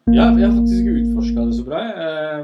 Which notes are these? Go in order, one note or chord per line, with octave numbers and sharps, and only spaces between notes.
A1 A#3